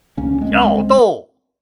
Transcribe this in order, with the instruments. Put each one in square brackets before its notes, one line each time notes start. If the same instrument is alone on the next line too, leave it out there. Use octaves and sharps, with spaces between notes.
[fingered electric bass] C#2 C#3 A#3 C#4
G#3 C4
G#3 C4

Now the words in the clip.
要斗，